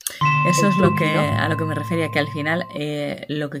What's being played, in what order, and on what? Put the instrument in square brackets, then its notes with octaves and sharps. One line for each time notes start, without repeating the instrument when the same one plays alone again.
[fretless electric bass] B2 D3 [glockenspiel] C6 B6 E7
[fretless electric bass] G#2 D#3 G#3
A2